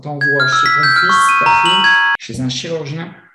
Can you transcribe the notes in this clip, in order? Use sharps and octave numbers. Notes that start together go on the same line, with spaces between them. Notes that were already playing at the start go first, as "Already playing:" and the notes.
G#6
F6
E6
B6
G6
F6
C#6
D#7
A#5
F#7
G#6